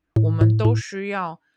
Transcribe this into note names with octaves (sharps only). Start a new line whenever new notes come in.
A2
A2
A2